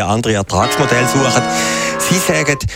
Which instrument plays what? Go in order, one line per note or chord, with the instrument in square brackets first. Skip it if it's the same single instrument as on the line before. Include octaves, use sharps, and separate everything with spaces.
[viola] D4 G#4 [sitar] F4 D#5 E5 [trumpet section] F#5
[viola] E3 A#3 [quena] C#5
[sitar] C3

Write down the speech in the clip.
andere Ertragsmodelle suchen. Sie sagen,